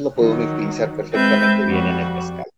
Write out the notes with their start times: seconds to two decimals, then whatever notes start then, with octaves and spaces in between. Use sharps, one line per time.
0.17 D#3 F#3
1.11 G#3 C4 B4 E5 G6
1.66 F2 G3 F#4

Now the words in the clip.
lo puede uno utilizar perfectamente bien en el mezcal,